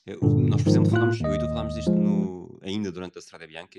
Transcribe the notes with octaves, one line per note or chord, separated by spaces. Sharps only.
G2 A#2 D3
G#2 D#3 F3
A2 F4 F#6
D#2 D#5
F3 G#3